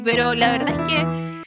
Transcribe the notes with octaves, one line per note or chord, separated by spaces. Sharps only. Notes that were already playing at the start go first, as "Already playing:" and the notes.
Already playing: B3
E2
C3 C4
D4
E2
E4
E3